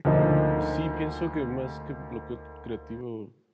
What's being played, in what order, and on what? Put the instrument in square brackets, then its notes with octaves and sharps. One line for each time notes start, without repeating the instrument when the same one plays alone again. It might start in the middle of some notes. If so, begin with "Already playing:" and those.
[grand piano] D2 D3 F3 A#3 D#4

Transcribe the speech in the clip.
Pues sí, pienso que más que bloqueo creativo,